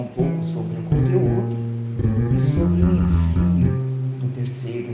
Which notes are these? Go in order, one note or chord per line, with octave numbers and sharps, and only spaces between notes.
E3
D3
C3
A#2
A#2
A2
A#2
C3
D3
F2
F2
F2
E2
F2
C3